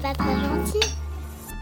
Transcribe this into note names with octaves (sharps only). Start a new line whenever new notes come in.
F#2 D#3 G#3 C#6
F3 G#3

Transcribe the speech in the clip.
pas très gentil.